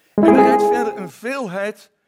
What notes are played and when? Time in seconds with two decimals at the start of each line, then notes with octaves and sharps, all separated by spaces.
0.18 G#3
0.23 E4
0.28 G#4
0.33 C4
0.38 G#4